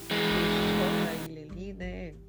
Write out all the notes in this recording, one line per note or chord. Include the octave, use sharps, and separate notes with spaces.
E3 G#3